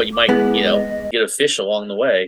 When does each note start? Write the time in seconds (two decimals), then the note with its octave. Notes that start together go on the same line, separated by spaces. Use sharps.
0.13 D6
0.29 G#3 B3 E4
0.71 D#5